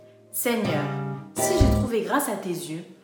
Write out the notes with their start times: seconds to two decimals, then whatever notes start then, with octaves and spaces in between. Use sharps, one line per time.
0.65 C#3 G3
1.36 D#2 E4 G4
1.60 G#2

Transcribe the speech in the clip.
Seigneur, si j'ai trouvé grâce à tes yeux,